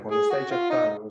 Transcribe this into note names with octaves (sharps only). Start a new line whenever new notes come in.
G#4
F#4
F4
D#4